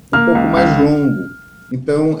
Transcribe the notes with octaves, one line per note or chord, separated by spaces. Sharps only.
A#3 F6
C#2
C#2